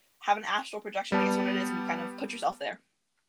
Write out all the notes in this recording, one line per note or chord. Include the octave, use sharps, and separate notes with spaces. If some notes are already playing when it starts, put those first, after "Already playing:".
G3 B3 A5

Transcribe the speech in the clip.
have an astral projection I guess what it is and you kind of put yourself there